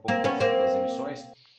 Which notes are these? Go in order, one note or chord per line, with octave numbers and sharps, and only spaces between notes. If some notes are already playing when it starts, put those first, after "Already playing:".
A#3 C4
B3 C#4
A#3 C4